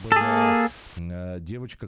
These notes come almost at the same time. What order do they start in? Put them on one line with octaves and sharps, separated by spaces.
A4 G#4 A#3